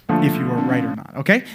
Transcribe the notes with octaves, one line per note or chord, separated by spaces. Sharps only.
D3 F3 A3 A#3
C4 D4
C#4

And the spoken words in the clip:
if you are right or not, okay?